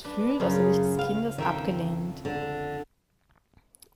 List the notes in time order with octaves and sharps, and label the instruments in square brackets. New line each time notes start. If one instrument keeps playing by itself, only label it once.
[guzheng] D4 B4
[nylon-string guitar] F#2 [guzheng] C#3 F4 G#4
[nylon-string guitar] B4 F5
[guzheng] F2 E5 G5 [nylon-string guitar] D#3
[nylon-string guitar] D3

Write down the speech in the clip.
fühlt aus der Sicht des Kindes, abgelehnt.